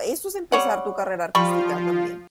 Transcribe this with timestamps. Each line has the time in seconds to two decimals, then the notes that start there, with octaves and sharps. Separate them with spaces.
0.52 G3 C#5 F#5
1.35 F3 G3 F4 B5 C#6